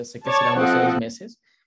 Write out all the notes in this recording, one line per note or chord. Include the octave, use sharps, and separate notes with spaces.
C#5 D5 A5
F3 C4 A4 D#5 F#5